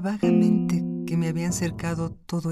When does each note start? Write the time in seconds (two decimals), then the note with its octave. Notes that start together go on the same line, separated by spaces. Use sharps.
0.23 F3 B3
1.49 C2 F#2 A2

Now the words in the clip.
vagamente que me habían cercado todo